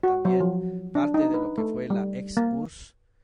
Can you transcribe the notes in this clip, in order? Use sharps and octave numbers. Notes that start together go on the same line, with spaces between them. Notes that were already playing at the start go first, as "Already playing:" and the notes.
F#4
F#3
F3
D4
D#4
B4
A3
G3
A#3